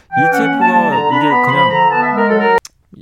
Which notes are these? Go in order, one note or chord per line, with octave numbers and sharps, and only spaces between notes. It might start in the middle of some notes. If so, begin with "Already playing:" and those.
E3 G5
C#4 F#5
F#5
A#3
A5
G3 A5
D3 A#5
D4 B5
A#5
B3 B5
C6
F3 B5
D3 A#5
B3 A5
E5
G#3
A#4
F#3 A4
A#4